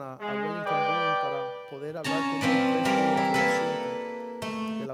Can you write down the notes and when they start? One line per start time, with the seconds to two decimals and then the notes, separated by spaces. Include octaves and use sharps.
0.20 G#3
0.65 B4 D5 G5
2.04 C#4 C#5 A5 A#5
2.41 F3 C4 B4 D5
2.85 E3 G3 A#4 A#5
3.17 E4
3.34 A#3 A4 B4
4.42 A3